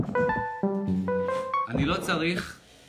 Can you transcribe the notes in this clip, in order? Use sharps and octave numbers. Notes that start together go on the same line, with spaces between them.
B4
A5
G3
F#2
B4
C5
C#6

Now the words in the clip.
אני לא צריך,